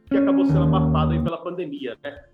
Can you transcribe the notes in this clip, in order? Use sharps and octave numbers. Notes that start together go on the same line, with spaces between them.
C#4
D#2